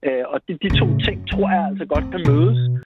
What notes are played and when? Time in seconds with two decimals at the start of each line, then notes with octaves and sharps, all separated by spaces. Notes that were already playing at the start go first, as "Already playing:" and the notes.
0.70 A2 C#3
1.04 F#2
1.31 G3
1.95 C4
2.25 B2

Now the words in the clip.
Øh, og de, de to ting tror jeg altså godt kan mødes,